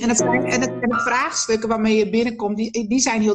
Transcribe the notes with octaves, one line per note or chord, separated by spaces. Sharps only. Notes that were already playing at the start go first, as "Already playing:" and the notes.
B2 F3 D#4
D6 E6 F6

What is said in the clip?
en, het zijn, en, het, en het vraagstukken waarmee je binnenkomt, die, die zijn heel